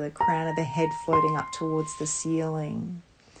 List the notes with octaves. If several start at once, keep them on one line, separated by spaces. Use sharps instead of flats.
A#5
C6